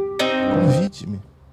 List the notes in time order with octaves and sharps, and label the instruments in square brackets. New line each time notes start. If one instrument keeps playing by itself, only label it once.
[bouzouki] C4 D#4 G5
[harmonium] G2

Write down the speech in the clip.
Convide-me,